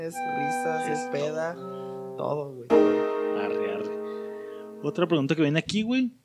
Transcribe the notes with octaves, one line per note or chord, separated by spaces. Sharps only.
B3 G5
C3 F#3
A3 C4 D#4 G#4 A#4